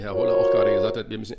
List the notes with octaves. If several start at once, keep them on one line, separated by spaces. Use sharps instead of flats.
F4 F#4 A#4 C5 C#5